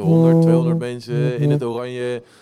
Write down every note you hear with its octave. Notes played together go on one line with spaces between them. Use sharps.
E3
D3
D3